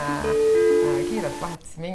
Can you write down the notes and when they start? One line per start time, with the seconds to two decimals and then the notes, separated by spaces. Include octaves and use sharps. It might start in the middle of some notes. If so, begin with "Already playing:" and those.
Already playing: A#3
0.08 D4
0.24 A4
0.40 A4
0.55 F4
0.70 D4
0.87 D4
1.02 D4
1.17 A5
1.33 A5